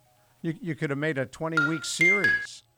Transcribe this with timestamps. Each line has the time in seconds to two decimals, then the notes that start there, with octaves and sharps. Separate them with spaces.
1.57 F6
2.01 C7
2.24 G#6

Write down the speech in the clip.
You, you could have made a 20 week series.